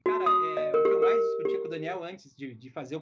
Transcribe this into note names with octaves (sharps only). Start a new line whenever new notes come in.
F#4
D#6
D#5
A#4
G4
A#4
G4